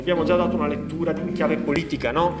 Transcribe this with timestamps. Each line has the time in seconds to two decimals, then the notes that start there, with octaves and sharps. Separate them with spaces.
0.07 D3 F#3
0.16 A#3 D4
0.25 A3 C4
0.35 F#3 A3
0.80 D#3
0.94 F#3
1.07 G3
1.21 F#3 A3
1.40 A#3 D4